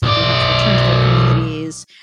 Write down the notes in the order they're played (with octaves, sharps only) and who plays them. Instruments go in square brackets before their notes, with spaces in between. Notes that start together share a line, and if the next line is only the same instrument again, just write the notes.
[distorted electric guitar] B1 D5